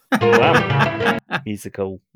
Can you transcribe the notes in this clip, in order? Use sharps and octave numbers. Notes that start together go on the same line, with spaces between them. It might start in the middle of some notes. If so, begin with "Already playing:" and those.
G#3 F4 A#4
C#3 E3
G3 G4
C#3
E4
A#3 C#4